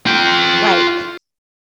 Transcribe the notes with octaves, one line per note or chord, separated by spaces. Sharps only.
F4 G5